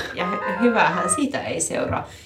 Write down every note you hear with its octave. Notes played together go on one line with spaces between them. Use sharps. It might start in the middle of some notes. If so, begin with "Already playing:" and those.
G#4 C6
B4 C5 A5 A#5
C5 F5 G#5
D#5 E5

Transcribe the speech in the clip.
ja hy- hyvähän siitä ei seuraa.